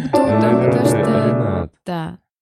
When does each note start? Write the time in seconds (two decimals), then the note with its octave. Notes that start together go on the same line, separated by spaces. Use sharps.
0.13 D4 A5
0.31 A3
0.50 F#3
0.67 C#3
0.85 D4
1.02 A3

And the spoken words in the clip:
то- Там потому что... Ренат, Да,